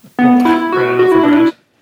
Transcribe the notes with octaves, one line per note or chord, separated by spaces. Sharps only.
B3
E4
F#4
F#4
E4
D4
E4